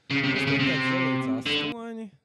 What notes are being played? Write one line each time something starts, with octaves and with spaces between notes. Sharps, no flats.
C#3
C3
C#3
C#3
C3
D3